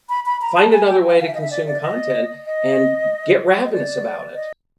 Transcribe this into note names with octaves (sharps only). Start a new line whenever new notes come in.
B5
B5
A#5
A5
G#5
G5
F5
F5
E5
D#5
E5
D5
D5
D#5
D#5
D#5
D5
D#5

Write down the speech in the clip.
Find another way to consume content and get ravenous about it.